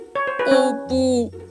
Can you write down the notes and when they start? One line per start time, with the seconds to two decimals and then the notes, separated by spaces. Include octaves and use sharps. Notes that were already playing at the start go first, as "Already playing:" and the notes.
0.15 C#5
0.27 C5
0.39 B4
0.51 C#4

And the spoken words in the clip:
哦不！